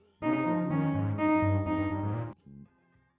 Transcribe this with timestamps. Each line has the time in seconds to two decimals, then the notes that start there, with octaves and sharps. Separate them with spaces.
0.22 C#3 D#4
0.46 F3
0.70 D#3 C#4
0.95 G#2
1.18 D#4
1.42 G2
1.66 F2 D#4
1.78 G2
1.91 G2
2.03 G#2
2.14 A#2